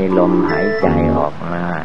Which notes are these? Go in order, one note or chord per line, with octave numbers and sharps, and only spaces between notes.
D4 E4 F4 G4
A4 E5 A6
F2 D#3 A#3 C#4 F#4 G#4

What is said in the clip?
ลมหายใจออกมา